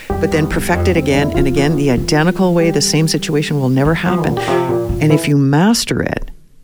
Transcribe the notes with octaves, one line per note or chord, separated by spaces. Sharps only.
F2 G3 G4
E2
E2
F2
E2 C4
E2 D4
E4
F2 F3 F4
E2
E3
G3 G4
E3
F3
A#2
G4
C3 F3 F4
A#2
A#2
E3 E4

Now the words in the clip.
but then perfect it again and again. The identical way, the same situation will never happen. And if you master it,